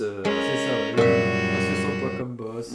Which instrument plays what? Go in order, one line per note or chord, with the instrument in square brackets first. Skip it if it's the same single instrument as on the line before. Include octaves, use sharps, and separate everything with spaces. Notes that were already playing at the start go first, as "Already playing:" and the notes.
[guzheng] G#3 [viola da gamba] C#4 A#4
[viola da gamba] F#2 G3 F#4 [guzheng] A#2 E5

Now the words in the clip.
euh, C'est ça, ouais. Euh, Assez sympa comme boss.